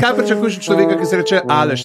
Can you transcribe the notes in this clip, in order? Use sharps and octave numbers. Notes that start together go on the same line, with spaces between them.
G#3
E3
A4
B2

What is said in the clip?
kaj pričakuješ od človeka, ki se reče Aleš,